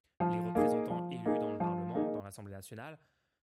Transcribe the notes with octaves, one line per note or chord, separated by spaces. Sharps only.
F3
A#3 D#4 G#4
F3
A#3 D#4 G#4
F3
A#3 D#4 G#4